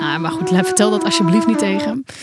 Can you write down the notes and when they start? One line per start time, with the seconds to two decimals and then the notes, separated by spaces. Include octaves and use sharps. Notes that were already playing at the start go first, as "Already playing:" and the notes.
Already playing: E4
0.40 F#4
0.98 E4
1.54 D4